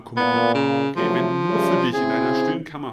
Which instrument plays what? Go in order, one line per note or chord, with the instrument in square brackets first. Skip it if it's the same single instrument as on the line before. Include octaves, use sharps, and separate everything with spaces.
[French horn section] A#2 [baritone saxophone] B3
[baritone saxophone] C#3
[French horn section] E2 F#3 A3 [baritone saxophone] F3
[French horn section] C#3 G3 E4
[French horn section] C#3 C4 E4 [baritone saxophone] G#4